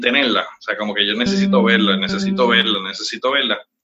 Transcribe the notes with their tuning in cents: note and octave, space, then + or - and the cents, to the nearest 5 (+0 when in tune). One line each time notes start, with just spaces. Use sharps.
G3 +0
G3 -25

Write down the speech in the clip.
tenerla, o sea, como que yo necesito verla, necesito verla, necesito verla,